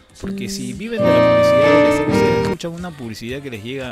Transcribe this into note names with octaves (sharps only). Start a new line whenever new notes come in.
G3
F2 A#2 C4 D#4 D5
D4 D#4 A4
D#1 G#1 G3 A#4